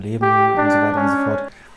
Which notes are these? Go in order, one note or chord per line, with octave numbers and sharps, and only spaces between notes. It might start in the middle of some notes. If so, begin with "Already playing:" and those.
G4
D4
C#4